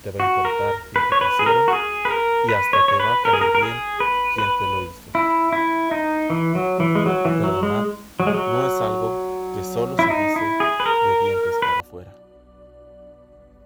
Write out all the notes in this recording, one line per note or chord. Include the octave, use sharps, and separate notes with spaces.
F#4
A#4
B4
C#5
B4
G#4
A#4
F#4
G#4
B4
A#4
B4
C#5
C#5
B4
A#4
G#4
A#4
A#4
G#4
B4
B4
E4
E4
D#4
E3
F#3
E3
G#3
F#3
E3
F#3
G#3
F#3
G#3
F#3
E4
D#4
E4
G#4
B4
A#4
B4